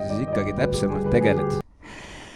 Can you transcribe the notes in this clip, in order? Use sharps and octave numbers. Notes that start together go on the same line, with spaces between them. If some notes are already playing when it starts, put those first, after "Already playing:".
Already playing: G#1 G2 B3 D#5 G5
D#3 D5
D#5
G2 D5
D2 B4
G4
G3
G#4
D3 B4
G#4
D2
G4